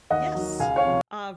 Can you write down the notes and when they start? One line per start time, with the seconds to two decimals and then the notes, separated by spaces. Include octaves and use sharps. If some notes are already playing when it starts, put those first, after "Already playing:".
0.10 D#2 D#5 F#5
0.35 D#3 F#3
0.60 C#2 F5 G#5
0.76 C#5 F5
0.84 C3 F3